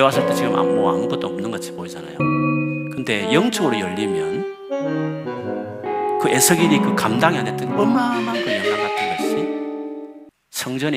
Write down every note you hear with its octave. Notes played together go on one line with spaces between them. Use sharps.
F3 B3 C#4
D3 D#4 D#7
A3
G#3
G4
C#4
D#3
B2
G#2
F#4 G#4
F#3 G#3 B4
C#2 F#4
B2 G3 C#4
F4
D5
D#5
G#4
G#5
F#5
D4 D#4 G4 A4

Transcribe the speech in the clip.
왔을 때 지금 뭐 아무것도 없는 것 같이 보이잖아요. 근데 영적으로 열리면 그 에서길이 그 감당이 안 했던 어마어마한 그 영광 같은 것이 성전에